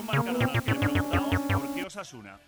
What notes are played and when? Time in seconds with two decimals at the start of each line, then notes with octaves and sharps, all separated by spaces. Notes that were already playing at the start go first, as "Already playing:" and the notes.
Already playing: A#3
0.13 C#3
0.17 A#3
0.29 B3
0.40 A#2 C4
0.54 A#2
0.68 A2
0.71 C#4
0.77 D4
0.82 G#2
0.95 F#2 C#4
1.04 D4
1.13 F2 C#4
1.32 F#2
1.50 G2